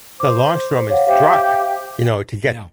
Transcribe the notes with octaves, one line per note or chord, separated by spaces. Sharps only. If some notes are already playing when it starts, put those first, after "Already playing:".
C5 D6
C#5 F5 F#5
G4 C5 E5 F5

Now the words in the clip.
the longshoremen struck, you know, to get yeah.